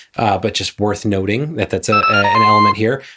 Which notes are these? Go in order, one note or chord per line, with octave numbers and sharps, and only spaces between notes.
E6
E6
F6
A#5
C6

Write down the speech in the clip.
uh, but just worth noting that that's a, a- an element here.